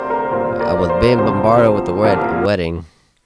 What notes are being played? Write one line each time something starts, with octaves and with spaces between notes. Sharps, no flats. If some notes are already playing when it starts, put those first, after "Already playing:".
Already playing: D2 C3 A#3 A#4 C5 D5
A#4
A#2 G3 A#3 C5
A#4 D5
C5
D2 C3 F3 C5
C2 A#2 F3 A#3